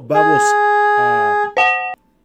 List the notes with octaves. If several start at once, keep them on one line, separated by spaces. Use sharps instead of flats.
G#4
C5 F#5